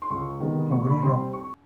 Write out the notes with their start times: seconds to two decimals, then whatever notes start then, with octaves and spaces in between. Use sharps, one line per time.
0.02 C6
0.10 C#2 C#6
0.40 C3 D#3 G#3 B3
0.71 A#2 C#6
0.90 B5
1.02 G3 C4 C6
1.33 C#6